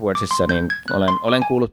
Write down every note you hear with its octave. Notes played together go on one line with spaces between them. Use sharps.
D6
C6
G6
G#6
F#6
C6
D6
G#5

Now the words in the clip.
Wordsissa niin olen, olen kuullut